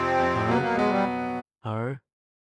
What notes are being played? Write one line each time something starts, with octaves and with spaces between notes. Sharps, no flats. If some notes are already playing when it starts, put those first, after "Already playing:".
Already playing: F2 C3 F3 C4
F2 C3 F3
B2 F#3 A#3 B3
A#3
B2 F#3 G#3 B3
G3